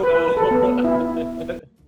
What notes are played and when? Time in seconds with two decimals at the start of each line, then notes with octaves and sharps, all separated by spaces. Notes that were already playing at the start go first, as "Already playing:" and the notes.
0.03 B4
0.37 A4
0.51 B3
0.84 E4